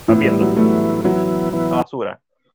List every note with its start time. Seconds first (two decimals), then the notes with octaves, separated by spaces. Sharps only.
0.08 A2 E3 B3 E4
0.24 G3
0.41 F#3
0.56 E3 A3 B3 E4
1.04 E3 F#3 B3 E4
1.53 E3 B3 E4